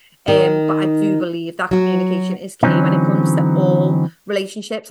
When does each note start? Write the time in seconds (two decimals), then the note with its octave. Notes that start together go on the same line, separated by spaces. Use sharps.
0.28 D#3
1.71 F#3 F#4
2.63 D3 E3 F#3 C4 C#4 D#4